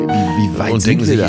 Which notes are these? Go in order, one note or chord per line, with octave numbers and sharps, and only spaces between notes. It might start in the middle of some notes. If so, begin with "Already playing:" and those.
Already playing: D#3 A#3 D#4
F#5
A#5